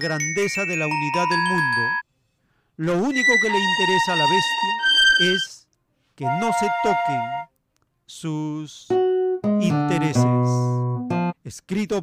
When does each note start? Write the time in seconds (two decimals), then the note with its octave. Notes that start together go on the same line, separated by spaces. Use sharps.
0.01 A#6
0.20 C#7
0.42 D7
0.55 E7
0.73 D#7
0.91 A#5
1.14 B5
1.31 G#6
1.46 G7
1.58 G#6
1.73 G#6
3.16 B6
3.52 A#5
4.12 A#5
4.84 G6
6.22 F5 A#5
8.90 F#4
9.44 G#3
9.70 D3
10.15 B2
11.10 F3